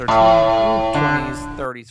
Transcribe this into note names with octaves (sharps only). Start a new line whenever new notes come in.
A2
D3